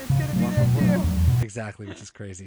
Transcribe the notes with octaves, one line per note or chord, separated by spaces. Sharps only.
C#3
F#3 A3
B2
F#3 A3 D4
E2
B2